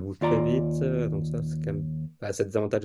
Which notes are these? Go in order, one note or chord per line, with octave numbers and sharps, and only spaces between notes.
D#2 F4 D5 A#5